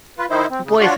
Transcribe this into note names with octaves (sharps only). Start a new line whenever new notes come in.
F4 B4
D#3 D#4 E4 C5
C4
C#3
D4 F4 F#4 C#5 D5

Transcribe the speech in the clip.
Pues